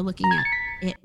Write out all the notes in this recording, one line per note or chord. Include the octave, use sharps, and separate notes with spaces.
A#5
G#6
A6
C#7
B6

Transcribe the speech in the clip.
looking at it